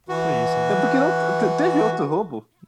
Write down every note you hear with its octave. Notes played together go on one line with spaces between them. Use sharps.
E3 F#4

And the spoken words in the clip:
foi isso, É né? porque não te- teve outro roubo.